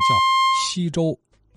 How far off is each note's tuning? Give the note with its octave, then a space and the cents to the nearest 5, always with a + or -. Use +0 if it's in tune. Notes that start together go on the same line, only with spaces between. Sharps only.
C6 +20